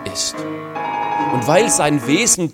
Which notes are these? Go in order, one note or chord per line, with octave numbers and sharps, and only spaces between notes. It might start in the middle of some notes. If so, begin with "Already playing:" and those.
Already playing: A#1
G#2 D#3
G#1 G#5
A#5
G#5
A#5
G#5
G2 D3 A#5
G#5
A#5
G#5
A#1 G#5
A#2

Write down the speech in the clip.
ist. Und weil sein Wesen